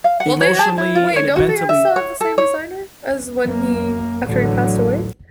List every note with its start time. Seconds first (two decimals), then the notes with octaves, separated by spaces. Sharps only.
0.04 F5
0.20 F#5
0.41 C#5
0.59 A5
0.78 E4
0.95 F4
1.16 C#5
1.36 F#4
1.69 E5
1.96 C#5
2.21 A4
2.38 C#5
3.44 F#2 A#3
4.24 A1 D2 D3 F#3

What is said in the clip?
Well, they Emotionally had, wait, and don't they mentally. still have the same designer as when he after he passed away?